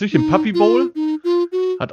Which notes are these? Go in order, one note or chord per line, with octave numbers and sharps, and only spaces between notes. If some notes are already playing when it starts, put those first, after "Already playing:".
D#4
F4
D#4
F4
F#4